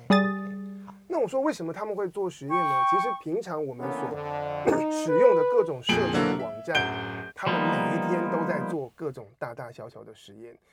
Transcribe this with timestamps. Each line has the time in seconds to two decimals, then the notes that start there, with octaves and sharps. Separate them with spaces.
0.10 G3 G#4 D#6 A6
2.50 G5 C#6
3.79 D3 E3 A#3 B3 C#4
4.12 F2 D3
4.69 D#4
5.08 B4
5.89 F2 A#2 G#4 D7 F#7
6.13 D3 E3 F#3 A#3 E4 A4
6.39 E5
6.74 D1 F#2 F#5 G6 D7 G7
7.47 F3 G3 A#3 B3 D#4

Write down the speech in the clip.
OK，好。那我说为什么他们会做实验呢？其实平常我们所使用的各种社群网站，他们每一天都在做各种大大小小的实验，